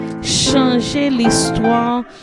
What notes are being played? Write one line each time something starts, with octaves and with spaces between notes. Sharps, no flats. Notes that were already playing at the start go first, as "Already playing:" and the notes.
Already playing: A2 E3 A3 C4
A2 E3 A3 C4
A2 E3 A3 C4 G5
F5
G5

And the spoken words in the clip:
changer l'histoire